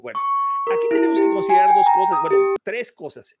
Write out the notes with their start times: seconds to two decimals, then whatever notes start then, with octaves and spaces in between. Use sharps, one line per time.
0.15 C#6
0.67 A#4
0.91 E4
1.16 G4
1.49 G#5
1.68 G5
1.86 A#5
2.12 D#6
2.30 G4